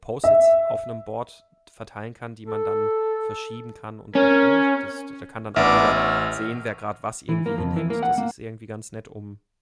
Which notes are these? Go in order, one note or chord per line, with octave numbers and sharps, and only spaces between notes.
E5
A4
C#4 A#4
A1 B3 D4 E5 D6 E6 F6
C#5
E3
A#3
F2
E3
A#3
F#5
A#3